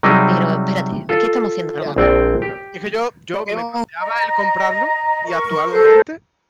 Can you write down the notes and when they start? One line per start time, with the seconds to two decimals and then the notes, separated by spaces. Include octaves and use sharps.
0.03 C3 F#3 G3 D#4 G4 G#4
1.09 F4 A4
1.96 A#1 C4 D5 G5
2.42 G4
4.00 D#5 A#5
5.26 A#4 C#6
5.71 A4 A#4 C5